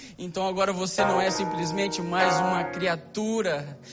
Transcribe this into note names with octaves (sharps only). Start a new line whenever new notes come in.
C3 F3 D#4 A#4
B2 D#4
F3 F#3 C#4 F#5 A#5